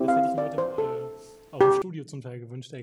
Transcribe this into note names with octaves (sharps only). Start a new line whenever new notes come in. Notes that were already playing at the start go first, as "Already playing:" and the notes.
Already playing: C4 E4 G4
F5
D5
C5
A4
G4